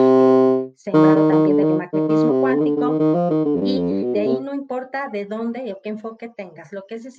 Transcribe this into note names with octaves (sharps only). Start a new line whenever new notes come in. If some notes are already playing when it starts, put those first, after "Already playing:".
Already playing: C3
D#3
D#3
D#3
D3
D#3
D#3
D#3
C3
D3
D#3
D3
D3
D#3
D#3
F3
D#3
D3
F2
G2
F2
G2
B2
G#2
C3